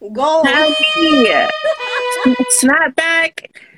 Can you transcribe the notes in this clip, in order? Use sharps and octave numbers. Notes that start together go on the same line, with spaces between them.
D#5
B4